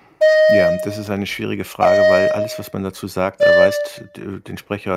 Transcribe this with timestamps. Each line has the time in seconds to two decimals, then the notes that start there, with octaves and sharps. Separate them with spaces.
0.21 D#5
1.81 F#5
1.85 D#5
3.40 D5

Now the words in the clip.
Ja, das ist eine schwierige Frage, weil alles, was man dazu sagt, erweist den Sprecher